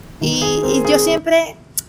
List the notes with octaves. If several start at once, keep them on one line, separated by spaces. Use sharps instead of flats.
D#3
G#4
C4 A#4
G#4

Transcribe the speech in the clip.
Y, y yo siempre